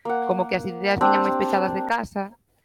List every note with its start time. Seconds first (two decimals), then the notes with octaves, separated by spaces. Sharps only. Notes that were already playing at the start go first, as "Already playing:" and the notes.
0.05 A#3 F#5
1.01 C4 D4 G4